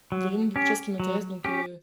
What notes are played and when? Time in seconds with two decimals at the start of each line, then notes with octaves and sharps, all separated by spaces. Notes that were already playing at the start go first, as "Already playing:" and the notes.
0.12 F#3
0.56 C#4 G4
1.00 F#3
1.45 C#4 G4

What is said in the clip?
vraiment beaucoup de choses qui m'intéressent. Donc,